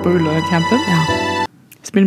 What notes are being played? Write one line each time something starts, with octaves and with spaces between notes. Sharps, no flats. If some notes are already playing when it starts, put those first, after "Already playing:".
Already playing: F#2 E3 G3 B5
A5
G2 F#3 B3 E4 A5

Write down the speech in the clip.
på Ullared-campen. Ja. Spille